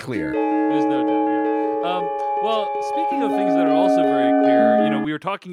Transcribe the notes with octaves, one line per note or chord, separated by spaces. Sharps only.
D#4
A4 C#5 G#5
D#4
A4 C#5 G#5
D#4
A4 C#5 G#5
D#4
A4 C#5 G#5
G#4
C#5 G#5
G#4
C#5 G#5
G#4
C#5 G#5
G#4
C#5 G#5
C#4
G#4 D#5 F#5
C#4
G#4 D#5 F#5
C#4
G#4 D#5 F#5
C#4
G#4 D#5 F#5
A3
D#4 G#4